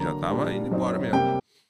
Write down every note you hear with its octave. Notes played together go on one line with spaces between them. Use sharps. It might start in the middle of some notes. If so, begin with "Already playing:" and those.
Already playing: D3 F#3 A#3 A#5
A#2 G3 D4
F#2 F#3 C4 D#4
C3 G3 A#3 G5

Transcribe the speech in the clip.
já tava indo embora mesmo.